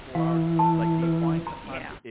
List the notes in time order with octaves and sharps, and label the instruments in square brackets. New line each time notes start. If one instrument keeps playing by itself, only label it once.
[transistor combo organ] E3 [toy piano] F5
[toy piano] A5
B4
A#5